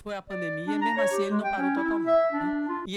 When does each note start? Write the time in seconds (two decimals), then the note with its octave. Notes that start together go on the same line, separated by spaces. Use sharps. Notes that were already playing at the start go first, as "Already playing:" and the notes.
0.30 D5
0.67 D4
0.82 A#5
0.97 C#5
1.12 G4
1.30 G#3
1.44 G5
1.58 C#4
1.76 E4
2.07 E5
2.33 D4
2.69 F4